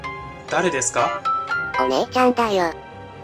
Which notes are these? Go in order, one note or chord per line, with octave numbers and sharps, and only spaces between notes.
C6
B4 B5
E4 F4 D5 B5
E6
A3 G#5 F6
C5 G5 B5